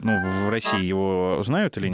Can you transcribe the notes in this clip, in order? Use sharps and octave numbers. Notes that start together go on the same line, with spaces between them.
G5
F4
G3 A3 E4 D#5